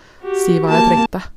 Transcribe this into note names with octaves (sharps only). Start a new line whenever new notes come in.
F#4 G4
A#3 A5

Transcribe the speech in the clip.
si hva jeg trengte.